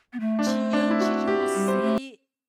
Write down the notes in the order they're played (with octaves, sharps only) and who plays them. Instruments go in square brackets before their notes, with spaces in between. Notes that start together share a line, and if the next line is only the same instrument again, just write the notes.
[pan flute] B3
A3
[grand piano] D4
C4
D4
E4
F#4
G4
[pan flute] G3
[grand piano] C5
[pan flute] A3